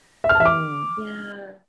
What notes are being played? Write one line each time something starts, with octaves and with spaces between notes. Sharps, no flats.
E5
F6
A5
E5
D6